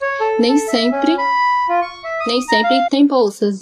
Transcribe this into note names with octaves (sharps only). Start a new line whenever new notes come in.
C#5
A4
A4
E5
C#4
B5
F4
C#6
E5
D#6
A#5
F5